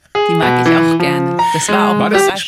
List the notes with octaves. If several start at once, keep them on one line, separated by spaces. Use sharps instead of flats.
G#4
B2
E3
F3
A#5
G#3
G4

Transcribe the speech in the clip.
die mag ich auch gerne. Das war auch War das überraschend.